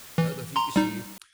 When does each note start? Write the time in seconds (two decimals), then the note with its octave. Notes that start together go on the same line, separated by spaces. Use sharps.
0.18 E3
0.56 A#5 C6
0.76 G3 D#4